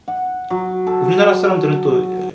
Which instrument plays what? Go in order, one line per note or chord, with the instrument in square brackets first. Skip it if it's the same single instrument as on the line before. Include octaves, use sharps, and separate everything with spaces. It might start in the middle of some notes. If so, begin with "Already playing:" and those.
[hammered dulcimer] F#5
F#3
A4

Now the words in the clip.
우리나라 사람들은 또